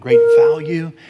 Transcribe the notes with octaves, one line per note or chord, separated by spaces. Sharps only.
A#4